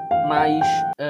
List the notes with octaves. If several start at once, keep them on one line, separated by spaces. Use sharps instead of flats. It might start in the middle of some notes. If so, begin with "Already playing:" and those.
Already playing: G5
F5
F#5
G5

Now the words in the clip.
mais